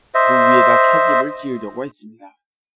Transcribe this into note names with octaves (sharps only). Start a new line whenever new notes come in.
C5 D#5 E5